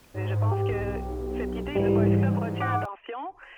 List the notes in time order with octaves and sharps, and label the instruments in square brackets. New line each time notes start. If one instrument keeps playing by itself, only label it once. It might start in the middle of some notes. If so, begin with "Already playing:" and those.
[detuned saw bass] G#2
[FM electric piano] G4
[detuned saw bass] B1
[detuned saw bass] G#2 [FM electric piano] E3 G3
[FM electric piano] F#5 D6